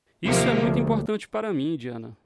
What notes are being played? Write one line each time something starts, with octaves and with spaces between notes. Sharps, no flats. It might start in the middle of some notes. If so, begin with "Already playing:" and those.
D#2 C3 F3 A#3
D2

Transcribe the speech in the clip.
Isso é muito importante para mim, Diana.